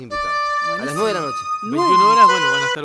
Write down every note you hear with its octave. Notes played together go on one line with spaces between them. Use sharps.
D5
D#6
C6
B4